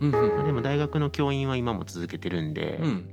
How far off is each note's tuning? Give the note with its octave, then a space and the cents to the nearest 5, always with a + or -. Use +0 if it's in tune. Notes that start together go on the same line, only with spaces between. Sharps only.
G#4 +20